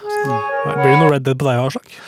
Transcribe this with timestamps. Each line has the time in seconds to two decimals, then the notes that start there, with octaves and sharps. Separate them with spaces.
0.01 G#4
0.25 C#5 G#5 C#6
0.50 A#4
0.74 C#5 F#5 B5